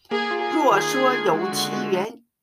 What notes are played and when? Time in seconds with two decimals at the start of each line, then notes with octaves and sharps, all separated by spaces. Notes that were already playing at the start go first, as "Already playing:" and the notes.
0.11 A#3 G#4
0.31 F4
0.41 G#4
0.52 F4
0.71 D#3 G#4
0.91 D4
1.13 F4
1.32 G#3 F#4
1.52 D3
1.73 G#3